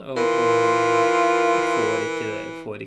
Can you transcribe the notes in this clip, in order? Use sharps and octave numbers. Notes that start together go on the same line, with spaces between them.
E3 F4 A#4 C6